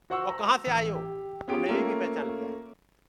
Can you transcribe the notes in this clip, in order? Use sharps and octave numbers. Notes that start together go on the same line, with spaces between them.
F#4 C5 F#5 C#6 E6
A#5
A1
G4
B3 C#4 F4 G4 G#4 D7
A3 A#3 C#4 F4 A4 A#4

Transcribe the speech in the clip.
और कहाँ से आए हो? हमने ये भी पहचान लिया है।